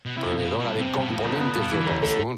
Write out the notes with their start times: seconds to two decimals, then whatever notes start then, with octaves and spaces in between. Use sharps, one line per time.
0.06 B2
0.16 C3 E4
0.32 F3
0.38 B2
0.47 B3
0.58 B2
0.64 G2
0.78 C3 C4
0.93 G2
0.99 B2
1.10 A2 F3
1.20 G1 B2
1.36 C3
1.40 B2 B3
1.55 G2
1.61 B2
1.71 E3
1.81 D3
1.86 A1
2.02 D3 A3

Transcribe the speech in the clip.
proveedora de componentes de automoción.